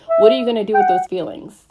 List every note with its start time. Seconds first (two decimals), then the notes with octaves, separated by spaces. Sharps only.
0.09 E5
0.74 G5
0.80 F#5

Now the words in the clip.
what are you going to do with those feelings?